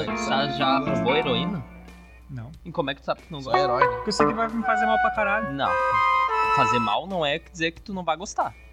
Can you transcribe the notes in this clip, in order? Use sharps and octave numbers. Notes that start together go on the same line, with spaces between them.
A3 A#3 F4 G#4 A#4
F4
C4 E4 D6
F3 A3 C#4 E4
B3 F#4 A4 A#4
F3 D4 F4
F#4
B4
D3
F#5
C#5
C5 B5 D#6
C6
A4 B5 E6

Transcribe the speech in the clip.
que já não provou heroína? Não, E como é que tu sabe que não Só gosta? herói, né? porque eu sei que vai me fazer mal pra caralho. Não. Fazer mal não é dizer que tu não vai gostar.